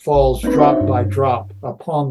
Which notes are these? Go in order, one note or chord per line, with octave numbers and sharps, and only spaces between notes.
A1
A#3 C4 C#4 D#4 B4
D4 D#4 F#4 C5 C#5 E5
G2